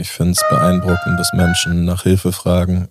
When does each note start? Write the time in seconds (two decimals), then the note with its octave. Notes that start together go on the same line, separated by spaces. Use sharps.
0.38 D#5
0.88 F5
1.39 F#5